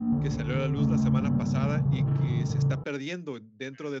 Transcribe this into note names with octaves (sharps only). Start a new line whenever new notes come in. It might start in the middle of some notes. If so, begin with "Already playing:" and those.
Already playing: A#3 D4
D3
D3
D3
C#3 A3 C#4
C#3
C#3 G3 A#3
C#3
C#3 E3 G3
C#3
D3 F3
C#3 E3
C#3 E3
C#3